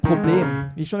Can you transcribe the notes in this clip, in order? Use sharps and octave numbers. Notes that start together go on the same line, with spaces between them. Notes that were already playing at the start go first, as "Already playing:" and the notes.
D#3
G#3
D3
A#3
C#3